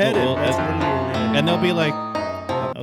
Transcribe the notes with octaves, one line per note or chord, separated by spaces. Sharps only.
F#2 F3
F#2
F3
F2
F#2 F3
A2 A3
A2 D#4
D#4
F#2 D#4
C3 F3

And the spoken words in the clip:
headed. we'll- that's literally where we're headed. and they'll yeah. be like uh, Okay,